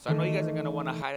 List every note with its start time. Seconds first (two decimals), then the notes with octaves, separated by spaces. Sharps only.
0.07 D#3 E3 A3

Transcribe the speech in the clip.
so I know you guys are going to want to hide